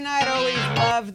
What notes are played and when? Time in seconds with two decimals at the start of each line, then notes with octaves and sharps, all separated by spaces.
0.21 B3 A#4
0.36 F4 C5
0.56 C#2
0.76 A#2 C#5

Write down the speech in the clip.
not always love